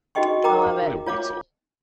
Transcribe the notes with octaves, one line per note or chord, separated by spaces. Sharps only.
D#4 F#4 G#4 D#5 G5 C#6
A#4 G5 A#5 D6 D#6
F4 C#5 F5 D6